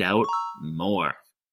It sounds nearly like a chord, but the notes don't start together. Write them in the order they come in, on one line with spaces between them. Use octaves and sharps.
C#6 A#5 E6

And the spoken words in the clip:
out more.